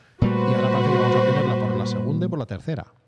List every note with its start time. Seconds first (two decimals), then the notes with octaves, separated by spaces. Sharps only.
0.22 A#2 G3 A3 F#4 B4 C5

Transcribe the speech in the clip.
y ahora parece que vamos a tenerla por la segunda y por la tercera.